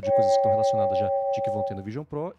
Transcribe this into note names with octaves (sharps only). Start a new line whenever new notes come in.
C#5 G5